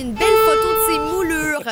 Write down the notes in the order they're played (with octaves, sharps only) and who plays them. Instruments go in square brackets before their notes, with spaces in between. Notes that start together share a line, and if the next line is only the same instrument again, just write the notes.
[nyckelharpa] A4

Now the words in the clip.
une belle photo de ses moulures.